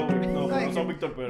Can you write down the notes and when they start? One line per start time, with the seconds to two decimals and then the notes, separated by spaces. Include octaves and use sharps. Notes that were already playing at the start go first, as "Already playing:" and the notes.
Already playing: B3
0.09 F#3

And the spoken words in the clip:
No, Vic- no, pero es no son Víctor Pérez.